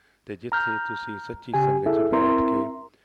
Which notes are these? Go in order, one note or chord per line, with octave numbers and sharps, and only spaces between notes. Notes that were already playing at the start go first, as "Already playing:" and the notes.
A#5 F6 G6
C#3 G4 G#5
E4 G#4 A4 E5
C4 E4 A#4 E5 A#5 C6